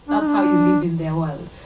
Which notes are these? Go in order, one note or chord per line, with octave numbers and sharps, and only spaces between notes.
D4
D#4
D4